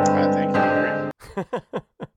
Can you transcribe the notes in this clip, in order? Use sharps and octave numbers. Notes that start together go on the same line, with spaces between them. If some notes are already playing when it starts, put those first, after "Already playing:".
Already playing: G2 D3 G#3 C4
D3 G#3 C4 G4